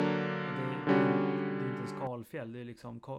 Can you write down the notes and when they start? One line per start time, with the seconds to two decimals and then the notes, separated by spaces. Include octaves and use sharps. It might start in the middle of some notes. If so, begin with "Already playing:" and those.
Already playing: D3 F#3 A#3 D4 A#4
0.87 D3 G3 C#4 F#4